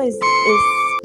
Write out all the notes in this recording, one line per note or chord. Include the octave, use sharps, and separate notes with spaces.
C6 C#7
D6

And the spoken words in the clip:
es, es